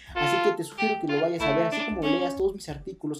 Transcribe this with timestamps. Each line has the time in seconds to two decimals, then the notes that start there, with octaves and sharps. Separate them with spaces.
0.16 F4 A4
0.78 G4
1.09 F4
1.40 A3 E4
1.72 D4
2.02 C#4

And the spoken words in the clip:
Así que te sugiero que lo vayas a ver, así como leas todos mis artículos